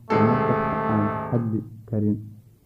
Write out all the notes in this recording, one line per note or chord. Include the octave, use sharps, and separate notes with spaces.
D#1 G#3 A3 A4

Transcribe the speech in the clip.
ama qofka aan hadli karin.